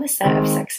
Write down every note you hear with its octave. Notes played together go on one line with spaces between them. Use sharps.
D#3 G#3 C4